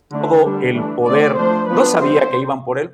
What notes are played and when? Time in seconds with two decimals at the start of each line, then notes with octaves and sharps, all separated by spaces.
0.12 D3 A3 D4
0.44 D3 G3 D4
0.75 E3 A3 D4
1.06 D3 A3 C4 D5
1.37 F3 A3 D4 C5
1.69 F3 B3 D4 B4
2.00 G3 C4 C5